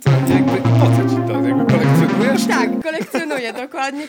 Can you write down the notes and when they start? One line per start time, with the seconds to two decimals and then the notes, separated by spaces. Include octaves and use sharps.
0.06 C#3
0.13 C3 C#4
0.23 C4
0.30 G#2
0.33 C#4
0.47 A#2
0.64 A#2 E4
0.82 F4
1.00 G4
1.17 F4
1.34 C#4
1.51 C4
1.60 A#3
1.67 C3 G#3
1.76 A#3
1.83 C#3
1.95 E3
2.08 G3
2.20 G#3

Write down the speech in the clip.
To jakby, I po co ci to? Jakby kolekcjonujesz? Tak, kolekcjonuję, dokładnie.